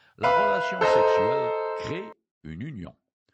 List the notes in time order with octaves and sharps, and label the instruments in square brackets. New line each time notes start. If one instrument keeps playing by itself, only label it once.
[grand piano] B4 E5 F5
A4 C5 D#5 A#5